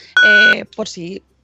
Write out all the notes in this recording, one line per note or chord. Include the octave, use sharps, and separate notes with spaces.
F#6